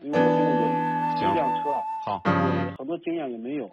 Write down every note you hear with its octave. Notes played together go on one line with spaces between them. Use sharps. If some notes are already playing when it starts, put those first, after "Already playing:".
E3 B3 D4 A5
G2 C#3 F3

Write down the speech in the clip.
因为我现在也一辆车啊，好，也很多经验也没有。